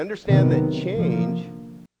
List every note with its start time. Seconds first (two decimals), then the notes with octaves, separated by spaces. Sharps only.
0.27 C3 D#3 F#3 B3
0.95 D3 F3 A#3